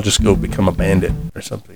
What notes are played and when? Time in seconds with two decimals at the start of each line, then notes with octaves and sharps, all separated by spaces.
0.19 A3
0.34 E3
0.49 D3
0.78 E3
1.09 D3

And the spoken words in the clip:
just go become a bandit or something.